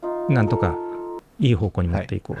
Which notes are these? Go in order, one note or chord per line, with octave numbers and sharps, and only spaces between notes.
D#4 F4
A4 A#4